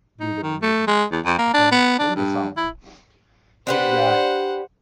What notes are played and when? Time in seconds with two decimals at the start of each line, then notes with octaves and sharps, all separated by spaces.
0.20 D#4
0.43 D#3
0.62 A3
0.87 G#3
1.11 E2
1.25 F2
1.38 A#3
1.54 D4
1.71 B3
1.99 D4
2.16 G2
2.57 E4
3.67 D4 G4 B4 C5 F#5